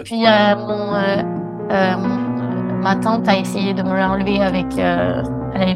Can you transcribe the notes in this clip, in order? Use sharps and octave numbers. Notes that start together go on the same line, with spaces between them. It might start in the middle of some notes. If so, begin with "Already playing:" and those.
A#2
G#3
G#3
F3
F3
F3
G#3
A#2
B3
B2
F#3
F#3
B3
F#3
F#3
B2
C4
C2
C4
C4
C4
B2
C2
C4